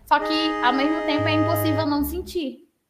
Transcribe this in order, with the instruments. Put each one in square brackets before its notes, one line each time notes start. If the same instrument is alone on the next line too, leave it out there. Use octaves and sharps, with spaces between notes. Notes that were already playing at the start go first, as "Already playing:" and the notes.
[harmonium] D#4 G#4 D#5
[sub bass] G#2
C#2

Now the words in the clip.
Só que, ao mesmo tempo, é impossível não sentir.